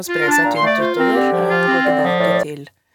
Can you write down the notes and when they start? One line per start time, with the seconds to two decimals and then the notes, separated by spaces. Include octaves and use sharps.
0.08 F4
0.20 A#4
0.26 D4
0.31 A5
0.43 A#2 A#5
0.55 C6
0.61 A3
0.67 D5
0.78 F4 C5
0.96 C4 A#4
1.14 D3 G4
1.32 F3
1.49 F4
1.67 C4
1.84 D3 D5
1.96 D5
2.02 F3
2.08 D5
2.19 A2 D5